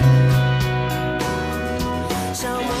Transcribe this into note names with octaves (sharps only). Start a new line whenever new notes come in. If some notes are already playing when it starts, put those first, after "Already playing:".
C3